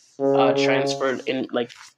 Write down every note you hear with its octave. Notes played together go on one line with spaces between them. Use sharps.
C#3
C#3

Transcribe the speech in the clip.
uh, transferred in like